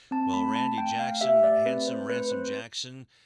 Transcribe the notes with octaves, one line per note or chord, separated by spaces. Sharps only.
C4 A5
A3 B5
A3 A5
A3 G5
A3 F5
G4 E5
A3 D5
C4 B4
A3 C5
A3 B4
C4 C5